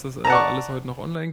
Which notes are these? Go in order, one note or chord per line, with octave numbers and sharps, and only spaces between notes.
D5 F#5 A5 A#5 C#6